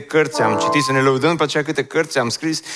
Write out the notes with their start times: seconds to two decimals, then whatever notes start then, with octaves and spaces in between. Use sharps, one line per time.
0.34 E3 A3 D4 A#5
0.63 C6